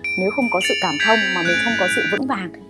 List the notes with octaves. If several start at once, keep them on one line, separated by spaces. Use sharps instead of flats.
D7
A6 C#7 D7 F7 F#7
G6 G#6 B6 D7 F7
F#6 G#6 D7